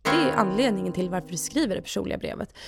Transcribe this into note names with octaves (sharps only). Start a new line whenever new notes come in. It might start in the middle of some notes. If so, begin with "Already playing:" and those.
D#3 B3 C4 F4 C#5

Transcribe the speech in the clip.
Det är anledningen till varför du skriver det personliga brevet.